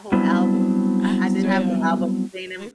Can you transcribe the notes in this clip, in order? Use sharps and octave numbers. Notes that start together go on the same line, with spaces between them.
F#3 G3 B3 C4 D4 E4